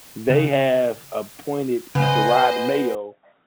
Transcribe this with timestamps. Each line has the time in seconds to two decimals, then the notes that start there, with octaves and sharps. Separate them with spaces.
0.30 C#3
1.95 C#3 B3 C5 D#5 G#5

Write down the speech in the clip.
they have appointed Jerod Mayo